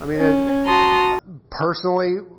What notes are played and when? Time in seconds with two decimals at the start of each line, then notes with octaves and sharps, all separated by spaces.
0.15 C#4
0.66 F#4 A5 A#5 C6 D#6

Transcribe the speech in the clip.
I mean, it, personally,